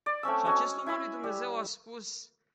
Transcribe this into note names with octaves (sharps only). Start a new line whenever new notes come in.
D5
A3 C4 C#4 E6
G#3 C#4 F#4 G#5
E4 G#5 B5 E6
G3